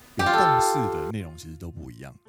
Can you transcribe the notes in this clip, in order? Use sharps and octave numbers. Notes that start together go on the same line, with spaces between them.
G4
F4
A4